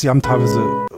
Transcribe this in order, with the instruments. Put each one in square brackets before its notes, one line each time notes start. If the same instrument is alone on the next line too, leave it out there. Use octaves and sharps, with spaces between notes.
[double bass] A#2 G#3 [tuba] C#3 [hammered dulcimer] B4